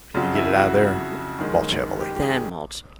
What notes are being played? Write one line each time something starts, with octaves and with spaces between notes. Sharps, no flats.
F2 C#3 F#3 F4
E4
F#4
F#2 D#3 G#3
G4
G4
G#4